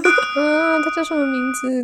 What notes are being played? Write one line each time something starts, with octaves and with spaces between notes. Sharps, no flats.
D#6 F#6 D7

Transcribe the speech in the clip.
啊，他叫什么名字？